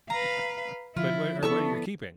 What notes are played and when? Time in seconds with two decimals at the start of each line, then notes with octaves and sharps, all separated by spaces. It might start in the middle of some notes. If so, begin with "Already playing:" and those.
0.10 B4 F5 A#5
0.97 D3 F3 E4 F4
1.43 B3 E4 A4 D5 A5 C#6 E6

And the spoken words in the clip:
but what or what you're keeping?